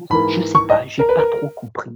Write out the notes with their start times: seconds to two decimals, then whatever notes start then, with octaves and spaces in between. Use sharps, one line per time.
0.10 G#2 E3 A#3 B5
0.55 C#6
0.70 D#5
0.99 A#4
1.09 B4
1.19 A#4